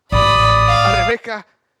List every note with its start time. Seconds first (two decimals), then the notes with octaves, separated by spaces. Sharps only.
0.12 A1 D5 B5 D#6
0.68 F5